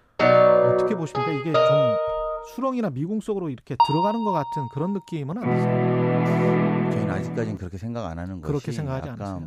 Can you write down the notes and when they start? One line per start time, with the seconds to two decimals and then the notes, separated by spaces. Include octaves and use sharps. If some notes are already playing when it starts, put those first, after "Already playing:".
0.19 B2 F#3 D#4 D5
1.15 G#4
1.54 A#4 D#5
3.80 A#5
5.43 B2 E3 G#3 A3 D4